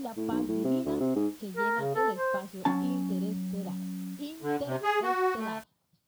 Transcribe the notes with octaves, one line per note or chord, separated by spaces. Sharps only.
A2
B1
A2
C3
D2
C3
G#2
A#4
C#3
A4
C5
F#3 C#4 A5
D3
C3
G#4
F#4
A3